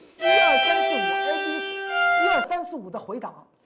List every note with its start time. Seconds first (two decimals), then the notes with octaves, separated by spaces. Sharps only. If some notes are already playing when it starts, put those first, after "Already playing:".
0.20 E5 G5
0.67 G4
1.89 F5